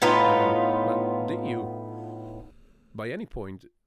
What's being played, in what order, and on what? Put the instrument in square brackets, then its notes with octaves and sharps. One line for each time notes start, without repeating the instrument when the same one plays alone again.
[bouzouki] A2 B3 D#4 F4